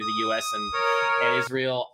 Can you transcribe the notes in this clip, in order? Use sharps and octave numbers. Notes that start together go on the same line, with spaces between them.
D#6
A#4 C#5